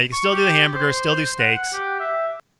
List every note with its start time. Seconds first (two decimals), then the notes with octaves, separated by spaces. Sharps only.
0.12 C#6
0.33 G4
0.75 C5
1.39 F#5
1.73 G4
2.00 E5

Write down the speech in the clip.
You can still do the hamburger, still do steaks.